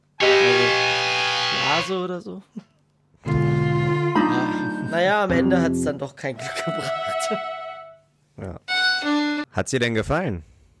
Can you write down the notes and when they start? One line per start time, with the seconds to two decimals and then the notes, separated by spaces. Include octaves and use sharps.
0.21 G4 B4 C#5 D#5 F5 G5 G#5 E6
3.26 B1 G#2 B2 D3 F4
4.15 F#3 A3 D4 D#4 B5 G6
5.30 F2 C3
6.41 E5 F#5
8.69 F#5
9.04 D4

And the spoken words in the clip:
Ich glaube, Blase oder so. Ja, naja, am Ende hat's dann doch kein Glück gebracht. Ja. Hat's dir denn gefallen?